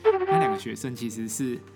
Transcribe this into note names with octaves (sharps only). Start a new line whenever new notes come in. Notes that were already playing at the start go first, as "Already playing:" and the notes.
A4
G4
F#4
G4